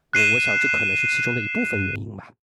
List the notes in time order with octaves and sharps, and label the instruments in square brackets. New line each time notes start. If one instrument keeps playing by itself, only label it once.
[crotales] F#6 C7 D#7 E7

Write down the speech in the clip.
我我想这可能是其中的一部分原因吧。